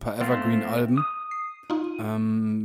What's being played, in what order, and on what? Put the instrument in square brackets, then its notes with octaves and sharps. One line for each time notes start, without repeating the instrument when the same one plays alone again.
[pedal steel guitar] A3 C4 F4 [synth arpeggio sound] B3
[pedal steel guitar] D#6
[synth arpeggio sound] C7
D#4 F4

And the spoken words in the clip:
paar Evergreen-Alben ähm,